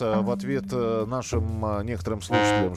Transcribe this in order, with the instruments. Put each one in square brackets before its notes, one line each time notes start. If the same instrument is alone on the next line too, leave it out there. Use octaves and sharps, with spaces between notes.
[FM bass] G3
F2
[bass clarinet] G#2